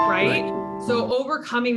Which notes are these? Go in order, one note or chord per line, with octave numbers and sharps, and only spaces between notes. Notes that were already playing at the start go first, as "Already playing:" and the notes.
Already playing: E4 A5 C6
G3
G3
A2